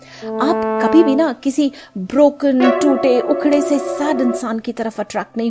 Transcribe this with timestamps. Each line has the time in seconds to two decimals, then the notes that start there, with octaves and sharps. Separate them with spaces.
0.23 A3
2.60 F4 F#4 C#5 D5 E5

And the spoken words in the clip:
आप कभी भी ना किसी ब्रोकन, टूटे, उखड़े से सैड इंसान की तरफ़ अट्रैक्ट नहीं